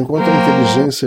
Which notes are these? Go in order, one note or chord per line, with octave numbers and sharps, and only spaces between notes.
F#3 A#3 A#4 C5 G5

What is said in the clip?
enquanto a inteligência